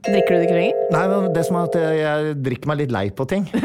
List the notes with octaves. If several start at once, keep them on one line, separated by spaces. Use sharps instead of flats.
G#4 A#4 C5 E5 F5